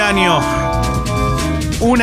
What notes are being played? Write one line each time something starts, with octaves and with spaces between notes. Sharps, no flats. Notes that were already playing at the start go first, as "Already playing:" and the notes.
Already playing: F4 D6
D4
E4
B3
G#3
G#3 D6
E4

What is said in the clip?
año, un